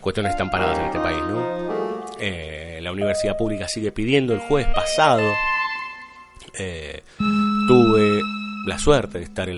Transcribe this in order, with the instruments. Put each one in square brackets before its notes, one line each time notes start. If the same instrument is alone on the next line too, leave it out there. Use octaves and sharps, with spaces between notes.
[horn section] D4 F4 F5
A#2 D#3 G3 A#3 C#4
D#4 F4
F3 D#4
G3 A3 A#3 F#4 G#4
[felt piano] D#5
[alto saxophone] A#3
D#5
[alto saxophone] A5 [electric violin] C6
[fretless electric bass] G#3 [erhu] E6